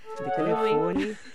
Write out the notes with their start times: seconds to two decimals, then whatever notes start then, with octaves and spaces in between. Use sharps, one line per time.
0.05 A4
0.16 C#5
0.26 F#5
0.36 D#5
0.47 A4